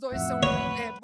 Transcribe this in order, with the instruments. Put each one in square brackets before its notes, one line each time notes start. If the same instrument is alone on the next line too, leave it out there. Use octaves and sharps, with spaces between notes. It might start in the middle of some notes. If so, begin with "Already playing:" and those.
[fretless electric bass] F2 A2 [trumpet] E5 [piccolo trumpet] F#5
[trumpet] B4 [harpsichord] C#5